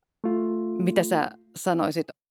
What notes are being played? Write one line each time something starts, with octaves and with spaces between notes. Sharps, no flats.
A3 F4